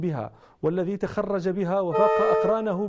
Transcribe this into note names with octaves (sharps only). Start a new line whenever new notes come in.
A4 D#5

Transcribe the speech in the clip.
بها والذي تخرج بها وفاق أقرانه